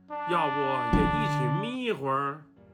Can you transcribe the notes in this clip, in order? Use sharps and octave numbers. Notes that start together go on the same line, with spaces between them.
D4
D3